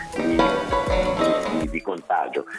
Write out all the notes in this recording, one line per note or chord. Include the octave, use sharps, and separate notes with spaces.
D#4 G4
C#4 G4 B4 F#5 A5
B4 C#5
F#3 D4
A3 C4 D#5
G#3 B3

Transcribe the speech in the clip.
di, di, di, contagio.